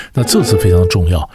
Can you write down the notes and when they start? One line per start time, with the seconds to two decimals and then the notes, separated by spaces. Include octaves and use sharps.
0.17 G#4
0.25 B3
0.32 F4
0.40 B3
0.48 A4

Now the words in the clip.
那这是非常重要。